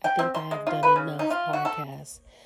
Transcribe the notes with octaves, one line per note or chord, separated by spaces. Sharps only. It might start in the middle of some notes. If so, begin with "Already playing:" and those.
G5
C4
C6
G#3
F4
B4
C#3
D#4
F4
F#4
A4